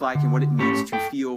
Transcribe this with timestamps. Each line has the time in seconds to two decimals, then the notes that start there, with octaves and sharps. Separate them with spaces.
0.15 D3
0.59 A3 C#4 G4
0.92 A4 G5